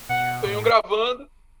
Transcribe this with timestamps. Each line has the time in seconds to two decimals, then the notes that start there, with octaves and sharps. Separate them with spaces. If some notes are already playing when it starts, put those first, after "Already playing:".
0.10 B2 F#5
0.46 A2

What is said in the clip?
Toninho gravando,